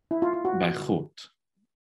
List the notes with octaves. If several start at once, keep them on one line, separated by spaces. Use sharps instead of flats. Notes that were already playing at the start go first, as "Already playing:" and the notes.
E4
F4
F4
F#4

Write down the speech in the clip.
by God.